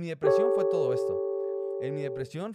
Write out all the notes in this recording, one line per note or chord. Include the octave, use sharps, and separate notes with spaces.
G4 A4 C#5